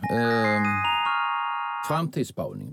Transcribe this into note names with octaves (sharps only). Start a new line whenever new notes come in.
G#5 A#6
G#6
D#6 F#6
A#6
C6 C7
D#6 F#6 D#7
A#5 F7
C#6 F6 F7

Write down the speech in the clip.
Ehm, framtidsspaning.